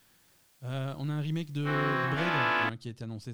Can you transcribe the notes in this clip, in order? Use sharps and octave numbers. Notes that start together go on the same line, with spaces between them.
E3 C4 F#4
B3 C#4 D4 E4 F4 A4